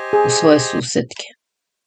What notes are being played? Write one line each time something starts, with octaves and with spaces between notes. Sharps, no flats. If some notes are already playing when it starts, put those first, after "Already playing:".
Already playing: G4 C5 D#5 G#5
G#4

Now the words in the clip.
u svoje susetke.